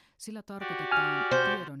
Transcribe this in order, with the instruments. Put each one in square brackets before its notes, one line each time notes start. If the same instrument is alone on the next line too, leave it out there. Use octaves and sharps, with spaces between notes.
[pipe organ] F#4 G4 D5
[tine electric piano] G#5 F6
[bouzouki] C5